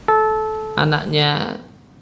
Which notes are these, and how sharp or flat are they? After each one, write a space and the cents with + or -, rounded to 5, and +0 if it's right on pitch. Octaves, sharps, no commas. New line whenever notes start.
A4 -20